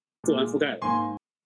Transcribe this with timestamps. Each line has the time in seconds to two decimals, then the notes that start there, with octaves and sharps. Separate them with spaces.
0.24 A#2 G#3
0.82 G#2 D#3 A#3 G#5 C6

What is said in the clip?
做完覆盖了，